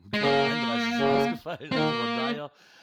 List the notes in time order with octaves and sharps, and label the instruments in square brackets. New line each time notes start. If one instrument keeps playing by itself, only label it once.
[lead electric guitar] G#3
[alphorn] C#3 [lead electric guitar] A#3
[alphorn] C#3
[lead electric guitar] C4
[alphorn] D#3 [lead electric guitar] A#3